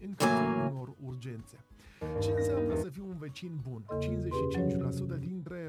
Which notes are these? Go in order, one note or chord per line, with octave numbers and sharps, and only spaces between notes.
A2 E3 F#3 A#3 G#5
D#2
G2
A#6
D#4
E2
E2 C#3 A#3 A4 D#5 C6
F4
F#2 C#4 G4 G#4 B4 C6
F3 F#3 C#4 F#4 G#4 C#5
C3 F#3